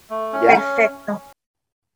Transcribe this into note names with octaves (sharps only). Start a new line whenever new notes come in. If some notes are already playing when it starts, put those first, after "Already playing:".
A3
C#4
C#4